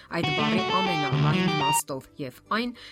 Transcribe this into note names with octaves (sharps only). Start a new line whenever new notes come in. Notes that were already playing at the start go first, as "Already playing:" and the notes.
F#4
A3
F#4
A4
G4
D2
F#3
G4
A#5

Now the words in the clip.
այդ բառի ամենալայն իմաստով եւ այն,